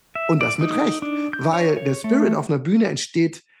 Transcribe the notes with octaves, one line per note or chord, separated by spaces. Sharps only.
E5
D5
D#4
D4
G6
C#5
C#5
A3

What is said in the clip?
Und das mit Recht. Weil der Spirit auf einer Bühne entsteht